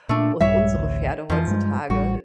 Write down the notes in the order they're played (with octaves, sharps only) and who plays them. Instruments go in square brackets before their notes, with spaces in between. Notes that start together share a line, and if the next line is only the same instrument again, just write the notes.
[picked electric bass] A#2 [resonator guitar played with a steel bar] A3 D4
[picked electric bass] A#1 G2 G3 [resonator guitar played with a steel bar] C#5 E5
[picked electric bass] A1 D2
[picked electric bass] F2 E3 [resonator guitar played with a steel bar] G#2 F3
[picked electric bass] G2 G#3
[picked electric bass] A1 G3 [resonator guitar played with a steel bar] F#4